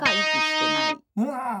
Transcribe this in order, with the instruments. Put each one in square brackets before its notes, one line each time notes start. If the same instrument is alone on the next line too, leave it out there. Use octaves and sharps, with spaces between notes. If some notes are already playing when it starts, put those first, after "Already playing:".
[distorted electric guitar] D#4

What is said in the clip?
か息してない。うん。